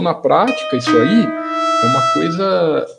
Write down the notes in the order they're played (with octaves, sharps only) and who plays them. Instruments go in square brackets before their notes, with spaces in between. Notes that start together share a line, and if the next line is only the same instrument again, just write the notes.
[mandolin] D#5
D#4 E4
[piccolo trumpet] E5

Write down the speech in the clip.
na prática, isso aí é uma coisa